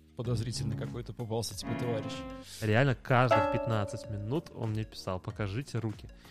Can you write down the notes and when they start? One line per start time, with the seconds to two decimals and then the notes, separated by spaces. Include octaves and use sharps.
0.22 B1
0.56 C#2
1.62 C#3 E3 A3 A#3 E4 F4
2.00 C4
3.31 C#4 D4 E5